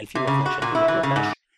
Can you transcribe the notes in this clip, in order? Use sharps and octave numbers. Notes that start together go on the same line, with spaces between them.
C3
C#3
F#4
A#2
E4
E3
C#3
G#2